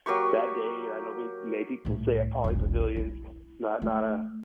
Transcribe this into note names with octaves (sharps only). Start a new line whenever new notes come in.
F#3 A#3 G4 C#6
C2 A2
E1 B1
E4
A3